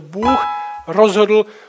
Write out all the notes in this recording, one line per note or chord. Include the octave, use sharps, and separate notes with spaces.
G#5 B5 E6